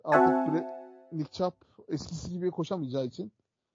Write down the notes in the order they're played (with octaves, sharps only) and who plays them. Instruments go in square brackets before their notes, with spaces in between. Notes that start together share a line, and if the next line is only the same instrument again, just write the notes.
[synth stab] C4 F#4 E5 F#5 G#5 A5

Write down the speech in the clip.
Artık bir Nick Chubb eskisi gibi koşamayacağı için